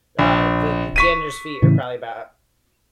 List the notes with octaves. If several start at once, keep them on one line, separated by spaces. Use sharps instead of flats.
A#1
C#6 B6 D#7
A2 C#3 E3